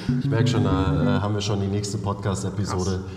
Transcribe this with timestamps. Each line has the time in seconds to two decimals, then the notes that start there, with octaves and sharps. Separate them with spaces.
0.09 C#3 B3
0.24 C#3 C#4
0.39 C#3 B3
0.55 D3 B3
0.71 E2 C#4
0.87 D3 C#4
1.02 B3